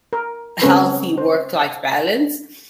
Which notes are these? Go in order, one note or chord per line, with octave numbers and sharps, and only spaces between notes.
A#4
C#3 G#3 C4 C#4 A4 B4
C5